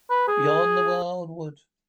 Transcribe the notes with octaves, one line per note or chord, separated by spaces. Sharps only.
B4
G#4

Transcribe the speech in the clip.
Beyond the wild wood